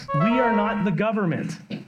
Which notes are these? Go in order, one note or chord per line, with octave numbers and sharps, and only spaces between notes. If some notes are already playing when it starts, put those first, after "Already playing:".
C#5
E5
A#4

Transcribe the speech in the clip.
We are not the government.